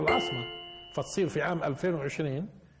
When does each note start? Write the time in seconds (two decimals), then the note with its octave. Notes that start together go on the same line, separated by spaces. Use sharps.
0.08 F4 A4 C7 F7 F#7
1.85 D#4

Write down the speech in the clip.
العاصمة فتصير في عام 2020